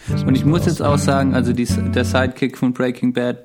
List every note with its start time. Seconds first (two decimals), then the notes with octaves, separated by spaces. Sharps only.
0.08 F#2 D3 G3
0.88 F#2 D3 G3
1.69 F#2 F#3 A3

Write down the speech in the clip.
Das Und ich man muss jetzt auch sagen, also die, der Sidekick von Breaking Bad,